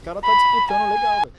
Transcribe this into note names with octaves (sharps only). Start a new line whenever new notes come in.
B5
G#5